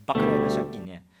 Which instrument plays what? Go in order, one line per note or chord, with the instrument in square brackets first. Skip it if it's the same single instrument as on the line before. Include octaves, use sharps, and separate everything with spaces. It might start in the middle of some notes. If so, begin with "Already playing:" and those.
[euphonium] D2 [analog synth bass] B2 [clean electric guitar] G3 A3